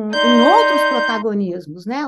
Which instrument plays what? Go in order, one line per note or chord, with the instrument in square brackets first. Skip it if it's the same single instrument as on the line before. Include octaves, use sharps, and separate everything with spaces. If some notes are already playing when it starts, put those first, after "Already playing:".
[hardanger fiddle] D#4 C6 [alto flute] D5 [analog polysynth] G6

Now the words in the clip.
em outros protagonismos, né?